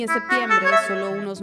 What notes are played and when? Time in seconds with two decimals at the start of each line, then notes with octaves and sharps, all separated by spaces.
0.09 E4
0.30 F#4
0.50 A4
0.65 C#5
0.72 E5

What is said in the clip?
en septiembre, solo unos